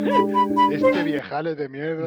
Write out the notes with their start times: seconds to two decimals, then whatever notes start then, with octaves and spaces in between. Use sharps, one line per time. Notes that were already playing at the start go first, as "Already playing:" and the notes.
Already playing: G#3 D4 D5
0.11 B5
0.18 G4
0.34 B5
0.49 D4
0.57 B5
0.81 D4 C5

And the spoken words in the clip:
Este viejales de mierda.